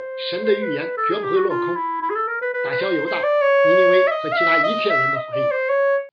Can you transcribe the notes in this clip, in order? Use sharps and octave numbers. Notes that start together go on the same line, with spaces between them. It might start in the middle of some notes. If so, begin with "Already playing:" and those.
Already playing: C5
C5
B4
B4
A4
G#4
G4
F#4
F4
E4
E4
G#4
A4
A#4
B4
B4
B4
C5
C5
D5
C#5
E5
D#5
F5
E5
D#5
E5
D#5
D5
C5
C#5